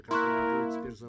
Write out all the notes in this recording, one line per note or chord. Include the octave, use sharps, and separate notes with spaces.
A#3 E4 A#4 C6 C#6 F#6